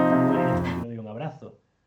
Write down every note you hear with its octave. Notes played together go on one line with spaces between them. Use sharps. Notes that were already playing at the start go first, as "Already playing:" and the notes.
Already playing: C3 F3 C4 D#4
C3
F3 C4 D#4
F2